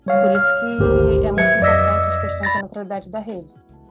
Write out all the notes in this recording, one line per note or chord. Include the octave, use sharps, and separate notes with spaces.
G3 C#5 F5
F6
G#1 D2 G4 A#4 C5
F#3 B4 E5 G#6 C#7
F2 D5 D#5 E6 A#6 B6
B5 A6 A#6